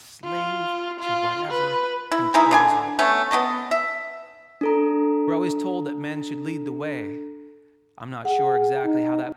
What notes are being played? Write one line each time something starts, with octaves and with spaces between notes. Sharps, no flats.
F4
F4
B4
E4
E3 G#3 D#4 E4
D3 D4 G#5
A3 B3 C#4
B3 D4 D#5 A5
E5
D4 A4 A#5
G#4 F#5
D#4